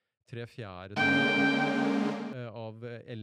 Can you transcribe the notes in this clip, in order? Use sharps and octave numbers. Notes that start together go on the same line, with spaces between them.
D3 G#3 A#3 C#4 G5